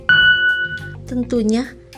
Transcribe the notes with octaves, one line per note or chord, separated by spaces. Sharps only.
F#6